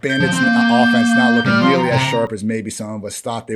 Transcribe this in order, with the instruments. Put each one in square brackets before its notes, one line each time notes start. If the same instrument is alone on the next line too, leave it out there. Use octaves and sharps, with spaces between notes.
[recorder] G6
[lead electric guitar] F3
C4
A#3
[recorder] G6
[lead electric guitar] G3 [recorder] F6
[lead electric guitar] F3 [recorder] C6
[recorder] A#5
G5
[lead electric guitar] C3 [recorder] A#5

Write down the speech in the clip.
Bandits uh, offense not looking nearly as sharp as maybe some of us thought they